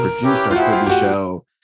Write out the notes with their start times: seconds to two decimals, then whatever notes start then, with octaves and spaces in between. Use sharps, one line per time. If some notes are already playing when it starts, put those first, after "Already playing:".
Already playing: A#4
0.22 C#4 E4 G4 B4
0.51 F4
0.55 E4 F#4 G#4 C5 E5 G5
0.73 F4
0.86 G4
0.90 F#4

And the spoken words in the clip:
produced our Quibi show,